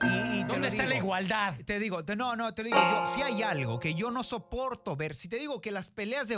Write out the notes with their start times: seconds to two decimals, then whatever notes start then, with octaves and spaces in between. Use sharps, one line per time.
0.01 B1 G6
2.72 F3 C#4 A#4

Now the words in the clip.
Y, y ¿Dónde está la igualdad? Te digo, te- no, no, te lo digo yo. Si hay algo que yo no soporto ver, si te digo que las peleas de